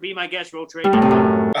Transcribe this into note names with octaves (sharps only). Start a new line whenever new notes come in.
G3
A2
C3
F#2